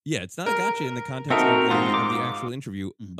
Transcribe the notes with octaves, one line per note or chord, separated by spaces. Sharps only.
A#4
C4 D#4 F#4 A4 A#4 E5
G#2 F4 C6
D6